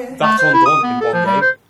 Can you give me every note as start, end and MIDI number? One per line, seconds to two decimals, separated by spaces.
0.22 0.39 57
0.39 0.53 72
0.53 0.61 64
0.66 0.80 87
0.84 1.00 59
1.01 1.09 69
1.13 1.24 53
1.26 1.37 55
1.42 1.50 72